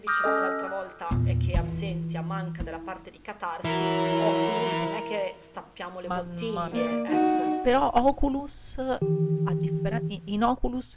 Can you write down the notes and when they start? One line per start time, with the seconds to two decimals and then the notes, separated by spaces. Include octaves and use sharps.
0.07 D6 D#6 F6 G6 A#6
0.24 C#4 A4 D#5
0.67 F#6
1.11 E2 A#2
1.54 E3 F4
2.60 E4
3.65 E3 F#3 E4 A#4
6.71 A#3 D5
7.08 D#4 F#4
9.02 D#3 E3 G4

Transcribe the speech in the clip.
dicevamo l'altra volta è che Absenzia manca della parte di catarsi. Oculus non è che stappiamo le bottiglie, ecco. Però Oculus, a differen- in- Oculus